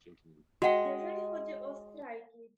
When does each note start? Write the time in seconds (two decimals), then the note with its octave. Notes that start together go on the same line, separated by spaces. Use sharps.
0.62 G#3 F#4 D#5 F#5 G5